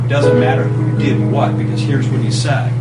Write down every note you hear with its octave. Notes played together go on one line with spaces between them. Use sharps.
G#3 D#4 G#4 A#4 B4
G#3 D#4 A#4